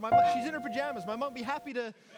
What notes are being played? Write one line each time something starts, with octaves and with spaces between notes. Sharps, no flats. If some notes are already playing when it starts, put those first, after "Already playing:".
F5